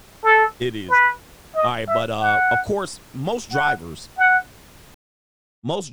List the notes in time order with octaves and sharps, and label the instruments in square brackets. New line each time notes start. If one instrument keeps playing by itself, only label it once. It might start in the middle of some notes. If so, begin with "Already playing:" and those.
[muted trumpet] A4
B4
D#5
E5
F#5
F#5
F#5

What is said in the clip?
It is. All right, but uh of course, most drivers most